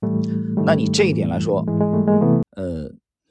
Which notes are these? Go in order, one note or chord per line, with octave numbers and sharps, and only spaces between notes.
A2 E3 G3 A3
G#2 D#3 G3 A3
A2 E3
G#2 E3 G#3
G#3
G3 A3
G#3 A#3
C3 E3 A3 B3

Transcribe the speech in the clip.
那你这一点来说，呃。